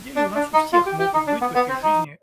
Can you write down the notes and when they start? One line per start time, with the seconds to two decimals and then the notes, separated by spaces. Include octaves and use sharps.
0.16 D4
0.35 D4
0.54 D#4
0.73 F4
0.86 G4
0.99 G4
1.14 D#4
1.27 D4
1.41 B3
1.55 B3
1.69 C4
1.83 D#4